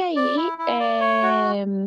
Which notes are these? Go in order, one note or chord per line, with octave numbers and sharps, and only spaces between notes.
D5
E4
E4
D5
C#5
F#4